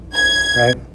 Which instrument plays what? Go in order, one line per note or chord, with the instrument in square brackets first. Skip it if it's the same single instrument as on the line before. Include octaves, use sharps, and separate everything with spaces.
[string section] G#6